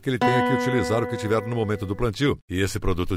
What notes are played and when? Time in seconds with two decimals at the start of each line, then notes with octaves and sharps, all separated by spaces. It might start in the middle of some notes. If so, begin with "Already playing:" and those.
0.21 B3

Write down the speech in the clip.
que ele tenha que utilizar o que tiver no momento do plantio, e esse produto